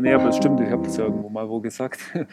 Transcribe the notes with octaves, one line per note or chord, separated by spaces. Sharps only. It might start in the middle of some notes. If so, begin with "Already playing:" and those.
D#3 D#4
C4
D#4
G3
E2
G3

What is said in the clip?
Nee, aber es stimmt, ich habe das ja irgendwo mal wo gesagt.